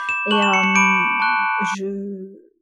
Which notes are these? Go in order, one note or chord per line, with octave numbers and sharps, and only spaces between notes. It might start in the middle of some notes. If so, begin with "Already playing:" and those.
Already playing: B5 D6 G6
E7
A5 C#6 F#6 F#7
E7
C#7
C#7
B5 D6 G6 D7
A5 C#6 F#6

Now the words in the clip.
Et euh, je,